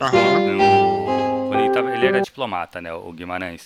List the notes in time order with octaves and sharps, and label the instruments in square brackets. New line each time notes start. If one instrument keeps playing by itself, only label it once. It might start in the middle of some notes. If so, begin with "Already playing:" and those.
[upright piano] G3 [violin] F4
[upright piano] G#2 [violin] G4
[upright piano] C4 [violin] G#4
[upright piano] G4
G3